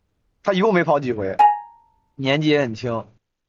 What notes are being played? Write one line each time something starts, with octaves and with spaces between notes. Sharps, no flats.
G#5 A#5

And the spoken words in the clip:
他一共没跑几回，年纪也很轻，